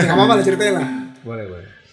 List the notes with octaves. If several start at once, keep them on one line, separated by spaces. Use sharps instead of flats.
C3 A5 G#6